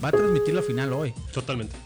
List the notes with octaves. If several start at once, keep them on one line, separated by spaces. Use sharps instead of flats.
G#4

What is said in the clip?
Va a transmitir la final hoy Totalmente.